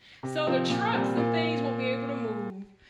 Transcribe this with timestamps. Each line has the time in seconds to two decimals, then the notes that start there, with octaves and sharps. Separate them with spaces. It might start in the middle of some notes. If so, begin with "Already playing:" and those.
0.23 C3
0.47 F3 C4
0.70 A#2
0.93 G3 C4
1.17 A#2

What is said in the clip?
So the trucks and things won't be able to move.